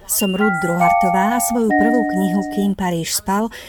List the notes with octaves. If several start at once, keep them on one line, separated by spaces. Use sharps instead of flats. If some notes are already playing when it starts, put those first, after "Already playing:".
F7
G5 F6 B6
F5 G5 A5 D6 C#7
D4 D#5 F#5 A#6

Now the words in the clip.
Som Ruth Druhartová a svoju prvú knihu Kým Paríž spal